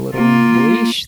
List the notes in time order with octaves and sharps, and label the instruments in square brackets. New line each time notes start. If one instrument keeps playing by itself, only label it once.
[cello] A#3 F4